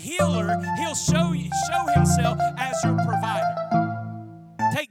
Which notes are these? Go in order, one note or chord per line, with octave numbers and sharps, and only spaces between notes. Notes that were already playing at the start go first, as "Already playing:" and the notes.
G2 F3 D5
E5
F5
A5
E2 D3 F3
G5
F5
G5
F5
F2 D3 F3 G5
F5
E5
F5
G5
E5
A2 E3 F5
F5
G5
A5
G5
E5
F5
E5
A2 E3 F5
A2 A5